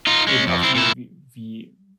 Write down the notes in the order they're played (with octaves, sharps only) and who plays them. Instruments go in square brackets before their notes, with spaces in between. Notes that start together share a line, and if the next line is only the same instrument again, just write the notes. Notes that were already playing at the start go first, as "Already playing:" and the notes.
[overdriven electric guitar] D#4 F4
G#3 C#4
F2
C4 E4
A#2 E4